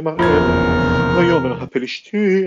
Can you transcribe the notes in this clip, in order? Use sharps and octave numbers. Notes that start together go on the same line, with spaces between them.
F1 A#1 E2 C#3 F4 A#4 G#6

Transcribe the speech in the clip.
מראה. ויאמר הפלישתי